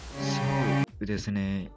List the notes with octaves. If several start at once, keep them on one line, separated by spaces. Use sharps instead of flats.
C#3 G3 C#4 G4